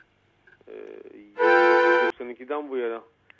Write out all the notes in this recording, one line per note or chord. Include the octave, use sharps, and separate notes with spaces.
F4 A4 B4 G5